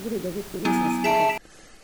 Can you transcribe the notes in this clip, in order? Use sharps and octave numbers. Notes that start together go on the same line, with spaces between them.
F#3 B3 E4 G#5
G#4 E5 A5 A#5 D7